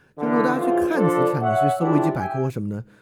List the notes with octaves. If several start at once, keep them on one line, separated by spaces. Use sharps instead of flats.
D3 E3
A#1 E2 G#2 F#3 F4
F3 D4 A4 C5
C#5 E5 F#5
F3 G#3 D4 E4 G4
G4 E5 G5 G#5